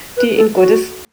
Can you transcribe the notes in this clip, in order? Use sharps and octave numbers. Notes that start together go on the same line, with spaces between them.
B4
A4
F#4